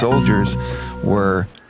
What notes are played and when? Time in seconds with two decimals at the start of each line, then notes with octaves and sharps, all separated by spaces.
0.11 C2 B2 F#3 B4 A#5 F6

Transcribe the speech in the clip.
soldiers were